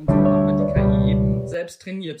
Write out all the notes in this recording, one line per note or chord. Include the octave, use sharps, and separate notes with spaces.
D2 D3 G3 D4 C#5 E5
C#5 E5
B4 D5
C#2 B2 G3 G4 B4